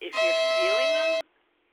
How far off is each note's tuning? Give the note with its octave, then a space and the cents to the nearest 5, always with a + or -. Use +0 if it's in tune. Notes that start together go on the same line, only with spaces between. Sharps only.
E5 -20 C6 +0